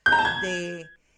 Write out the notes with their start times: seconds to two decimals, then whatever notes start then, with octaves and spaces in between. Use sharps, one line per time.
0.06 G6
0.12 A#5
0.19 A5
0.25 G#6